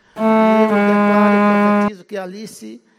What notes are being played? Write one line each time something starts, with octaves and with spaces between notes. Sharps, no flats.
A3
G#3